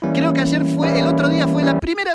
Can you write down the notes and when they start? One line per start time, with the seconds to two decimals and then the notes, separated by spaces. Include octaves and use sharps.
0.02 E3 G3 A#3 C#4 E4
0.83 E3 G3 A#3 C#4 E4
1.62 E3 G3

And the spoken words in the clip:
Creo que ayer fue, el otro día fue la primera